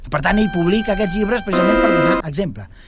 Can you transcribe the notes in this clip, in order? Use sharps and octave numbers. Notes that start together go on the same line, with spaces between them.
G5
B3 C4 E4 F4 C5 D#5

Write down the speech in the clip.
Per tant, ell publica aquests llibres precisament per donar exemple.